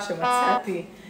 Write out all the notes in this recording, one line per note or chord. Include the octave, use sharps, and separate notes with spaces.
B3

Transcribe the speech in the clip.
שמצאתי